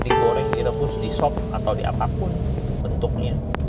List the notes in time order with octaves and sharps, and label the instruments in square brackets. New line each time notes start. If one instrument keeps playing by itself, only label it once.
[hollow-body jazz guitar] G4 A4